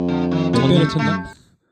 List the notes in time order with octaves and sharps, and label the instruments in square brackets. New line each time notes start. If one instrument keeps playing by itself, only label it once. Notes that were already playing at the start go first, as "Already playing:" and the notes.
Already playing: [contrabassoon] F2
[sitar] D3
D#3
G3
A3
A3